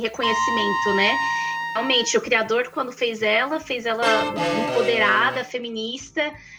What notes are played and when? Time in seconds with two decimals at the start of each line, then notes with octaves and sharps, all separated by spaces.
0.23 A#5 C6
4.02 D4 A4 C5
4.36 D3 E3 D4
4.67 B2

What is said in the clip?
reconhecimento, né? Realmente, o criador, quando fez ela, fez ela empoderada, feminista,